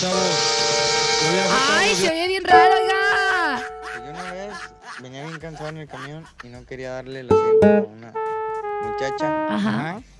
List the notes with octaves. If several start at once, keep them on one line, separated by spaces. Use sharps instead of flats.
A4 A#4 D5 G5 D#6 C#7
A4 F#5
A4
G#3
A4
G#4
D#4